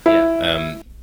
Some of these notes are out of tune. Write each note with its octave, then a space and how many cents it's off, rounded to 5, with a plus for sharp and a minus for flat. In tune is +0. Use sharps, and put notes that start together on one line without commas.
E4 +5